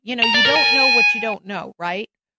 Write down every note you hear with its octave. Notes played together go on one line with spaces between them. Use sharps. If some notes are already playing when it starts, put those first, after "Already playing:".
A#5
D5
A#4
G#5